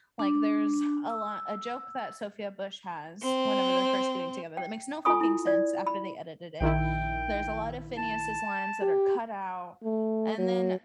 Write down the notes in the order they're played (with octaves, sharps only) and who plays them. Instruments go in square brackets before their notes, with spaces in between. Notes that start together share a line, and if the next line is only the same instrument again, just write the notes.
[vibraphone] D4
E6
[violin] C4
[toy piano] G5
F4 A4 G#5 B5 C#6 D#6
E4
D5
B5
[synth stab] A#1 D#3 E4 [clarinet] G5
[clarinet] A5
[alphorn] G4
[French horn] A3
F#3